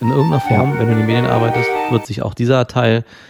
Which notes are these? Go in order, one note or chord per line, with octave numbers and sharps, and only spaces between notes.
A#5
A5
G5
D4 F#5
F#4 A#4
D4 D5
F#4 A#4 D#5
D#4 G5
G4 A#4 F#5
D#4 A5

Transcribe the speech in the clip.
In irgendeiner Form, ja. wenn du in den Medien arbeitest, wird sich auch dieser Teil